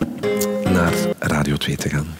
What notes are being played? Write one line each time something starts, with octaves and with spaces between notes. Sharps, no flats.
G#3 C4
G3 B3
F3 G#3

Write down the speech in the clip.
naar Radio 2 te gaan.